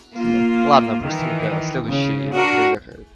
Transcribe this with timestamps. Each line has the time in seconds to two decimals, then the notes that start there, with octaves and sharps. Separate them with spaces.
0.16 A#3 F4
1.05 D#3 E3
1.88 C#3
2.35 D4 F#4 A#4